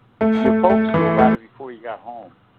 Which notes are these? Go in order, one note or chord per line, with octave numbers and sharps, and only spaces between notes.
A3
A3
A3
E3
A3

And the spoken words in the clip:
your folks knew about it before you got home,